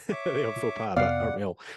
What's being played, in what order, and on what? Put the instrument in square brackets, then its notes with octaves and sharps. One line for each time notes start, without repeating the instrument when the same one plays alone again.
[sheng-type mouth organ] C#5 E5 D6
[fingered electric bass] F2 C3 B3 [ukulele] D5 [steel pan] F5 [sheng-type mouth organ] F#5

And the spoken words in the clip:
the odd faux pas, but aren't we all?